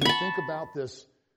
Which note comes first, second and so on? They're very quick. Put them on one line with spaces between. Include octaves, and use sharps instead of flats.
C#6 B5 A5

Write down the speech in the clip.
we think about this,